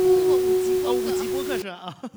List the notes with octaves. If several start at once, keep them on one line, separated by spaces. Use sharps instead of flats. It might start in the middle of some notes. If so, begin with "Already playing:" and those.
Already playing: F#4